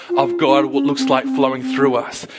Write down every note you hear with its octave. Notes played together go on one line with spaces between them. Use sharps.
F4
D#4
C#4
C4
C#4
C4
C4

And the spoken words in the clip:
of God looks like flowing through us.